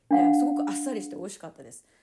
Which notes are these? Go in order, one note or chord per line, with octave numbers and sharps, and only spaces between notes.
D4 F5 F#5